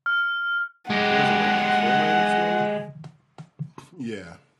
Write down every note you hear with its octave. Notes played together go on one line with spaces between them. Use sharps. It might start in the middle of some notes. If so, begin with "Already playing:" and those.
F6
G#3 G4 F#5